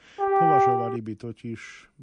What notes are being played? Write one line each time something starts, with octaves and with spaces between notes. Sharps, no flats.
G4